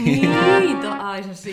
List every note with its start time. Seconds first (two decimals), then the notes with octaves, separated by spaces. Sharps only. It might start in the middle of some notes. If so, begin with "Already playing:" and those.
0.20 C4 F4 G4 A#4 D5
0.59 C#4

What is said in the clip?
niin, to aisa